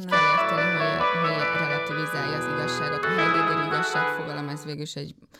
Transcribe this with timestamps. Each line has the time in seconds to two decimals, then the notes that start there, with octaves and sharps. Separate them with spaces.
0.11 B4 D5
0.33 A2 F#3 C#5 E5
0.56 B4 D5
0.78 C#5 E5
1.00 B4 D5
1.23 A2 E3 C#5 E5
1.38 B4 D5
1.53 B4 D5
1.68 B4 D5
1.90 G#4 B4
2.13 E2 B2 F#3
3.03 G#2 E3 F#4 A4
3.17 E4 G#4
3.33 E4 G#4
3.47 E4 G#4
3.70 F#4 A4
3.93 D3 G#4 B4